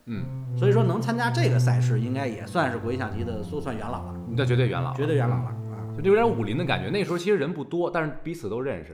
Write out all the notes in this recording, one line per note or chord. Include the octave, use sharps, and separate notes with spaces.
C3
B2
C3
B2
A2
G2
F2
F2
B2
C3
B2
A2
A2
C3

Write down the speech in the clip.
嗯，所以说能参加这个赛事，应该也算是国际象棋的都算元老了，那绝对元老，绝对元老嗯了啊，就有点武林的感觉。那时候其实人不多，但是彼此都认识。